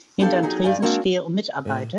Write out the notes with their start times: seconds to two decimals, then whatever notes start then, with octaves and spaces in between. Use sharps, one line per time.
0.20 B3 D4 G4 A4 F5
0.43 F#3 D#4 G4 G#4
0.64 G2 D#4 D5 F5 G#5
0.82 G#3 A#3 C4 D4 F#4 A#4